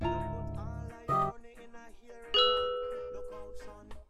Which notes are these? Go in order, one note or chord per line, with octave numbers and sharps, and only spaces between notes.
C#2 G#2 D3 E4 F4 A#5
C#3 F#3 G4 D#5 E5 D#6
G#4 B4 E6